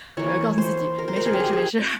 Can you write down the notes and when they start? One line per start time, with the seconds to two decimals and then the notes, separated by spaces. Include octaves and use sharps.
0.17 E3 A#3 C#5
0.58 C5
0.99 A#4
1.08 C5
1.16 A#4
1.26 G#4
1.33 G4
1.40 G#4
1.53 G#4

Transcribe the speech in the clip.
我要告诉自己没事没事没事，